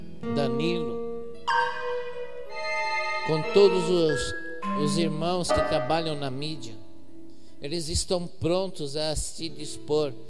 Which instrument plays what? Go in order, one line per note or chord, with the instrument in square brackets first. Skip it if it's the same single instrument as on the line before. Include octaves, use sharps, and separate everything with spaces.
[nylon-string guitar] A#3
[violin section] B4 [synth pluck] A#5 C6 G6
[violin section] D#5 A5 C7
A3 A#4 E6
[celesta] B4 G#6
[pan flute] G3 [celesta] C6
[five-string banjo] D4 G4 D#5 F#5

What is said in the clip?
Danilo, com todos os, os irmãos que trabalham na mídia, eles estão prontos a se dispor